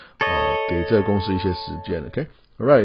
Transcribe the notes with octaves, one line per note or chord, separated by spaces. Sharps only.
A4 C#5 D#5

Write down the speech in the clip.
呃给这个公司一些时间，OK？Right？